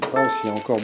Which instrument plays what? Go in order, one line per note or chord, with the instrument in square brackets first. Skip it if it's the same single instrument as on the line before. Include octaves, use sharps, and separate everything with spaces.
[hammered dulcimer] A4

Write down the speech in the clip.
pas s'il y a encore